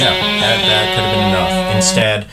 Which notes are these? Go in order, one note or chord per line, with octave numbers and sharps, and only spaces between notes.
F#3
G#3
G3
F#3